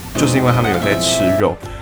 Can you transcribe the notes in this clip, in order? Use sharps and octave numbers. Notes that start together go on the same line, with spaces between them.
B2 G#3 C4 D#4 D#5
D#5
F#5
F5
B1 A2 F3 G#3 C4 E5